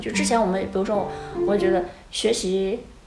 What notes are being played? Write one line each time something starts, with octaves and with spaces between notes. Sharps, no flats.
G3 A#4
A#3
D3 G4
D3 F4
G4
F4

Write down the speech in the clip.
就之前我们比如说，我觉得学习